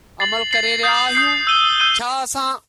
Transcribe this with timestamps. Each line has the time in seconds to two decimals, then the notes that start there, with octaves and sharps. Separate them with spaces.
0.20 A6 C7 F#7
0.51 A6 C7 F#7
0.83 D#6 G6 C7
1.15 D#6 G6 C7
1.47 E6 G6 D#7 G7
1.78 E6 G6 D#7 G7